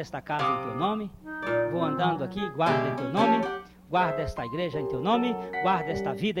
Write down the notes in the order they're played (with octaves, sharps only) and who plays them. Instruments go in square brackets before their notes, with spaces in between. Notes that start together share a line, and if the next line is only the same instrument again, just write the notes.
[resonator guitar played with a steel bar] C3 [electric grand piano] F5 D6 D#6
[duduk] D#4
[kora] A#2 D5
[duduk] C4
E3
F#3
G#4
[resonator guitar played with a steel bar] B2 D3 G#3 G4 G#4 E5
C#4
F3 A3 C#4 F4 G4 C#5
G4 F#5
[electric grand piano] G#4 C5 E5
C6
[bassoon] F#2 [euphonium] G4
[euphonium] F#3 [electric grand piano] A4
[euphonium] F#3 [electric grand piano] F#5 B6
[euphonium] G3